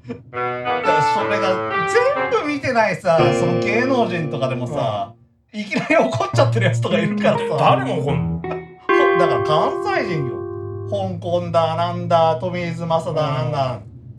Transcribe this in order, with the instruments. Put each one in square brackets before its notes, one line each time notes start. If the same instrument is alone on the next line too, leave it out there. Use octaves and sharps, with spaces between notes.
[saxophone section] B2
E2 A#3 B3
D4 A4
A2
G4
C#3 F#3 C4
[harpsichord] A#2 C4
[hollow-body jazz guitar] E5
A#2
G#3
A#4
C3
E2
F#4
[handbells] F4 G4 C6 C#6 G6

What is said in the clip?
だそれが全部見てないさ、その芸能人とかでもさ、いきなり怒っちゃってるやつとかいるからさ、誰も怒んの？ほだから関西人よ。香港だ、なんだ、富水正だ、なんだ。